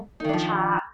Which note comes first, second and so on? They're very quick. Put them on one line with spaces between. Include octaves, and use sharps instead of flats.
D#4 D#3 D4 F3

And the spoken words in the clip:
โมชา